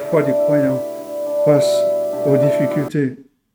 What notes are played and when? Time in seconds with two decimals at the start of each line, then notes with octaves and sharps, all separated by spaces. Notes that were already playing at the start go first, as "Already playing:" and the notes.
Already playing: D3 A3 E4 A4
0.11 D4 G4
0.39 B2 A3 B3 E4
0.98 D3 A3
1.26 D4
1.55 B2 G3 B3 E4
2.12 B2 A3 D4 G4
2.27 D4 G4
2.42 E4 A4
2.70 B2 G3 B3 E4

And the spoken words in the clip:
foi du croyant face aux difficultés.